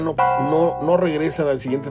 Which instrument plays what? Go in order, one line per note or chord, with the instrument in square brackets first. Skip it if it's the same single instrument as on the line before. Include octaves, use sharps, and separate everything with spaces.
[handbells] C5 F#5 G5 B5 C#6 F#6